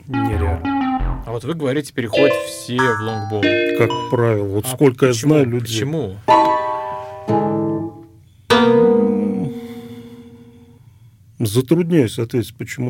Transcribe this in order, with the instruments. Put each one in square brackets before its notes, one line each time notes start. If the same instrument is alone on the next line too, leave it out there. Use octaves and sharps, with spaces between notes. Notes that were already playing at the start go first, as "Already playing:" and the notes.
[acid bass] C#4
E2
C#4
C4
F1
[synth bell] E4 B4 C5 D5 E5
C6
A#5 C6 D6 E6 F#6 G#6
G5
D4 F4 A#4 D#5
B5 F#7
[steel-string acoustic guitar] G4 D#5 [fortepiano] A5 B5 C#6
[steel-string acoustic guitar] G#2 D3 E3
[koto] A#3 B3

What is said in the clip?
нереально. А вот вы говорите, переходят все в лонгбол. Как а, правило. Вот а сколько почему? я знаю людей. Почему? Затрудняюсь ответить, почему.